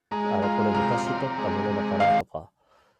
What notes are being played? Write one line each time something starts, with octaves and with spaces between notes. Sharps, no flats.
G#3 A#5
F4 A#5
C3 A#5
C3
G#3
C3
D#3 F5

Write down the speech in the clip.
あれこれ昔撮ったものだからとか